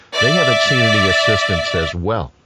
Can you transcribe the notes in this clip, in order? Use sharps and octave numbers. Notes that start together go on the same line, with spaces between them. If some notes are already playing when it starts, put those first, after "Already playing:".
D5 E5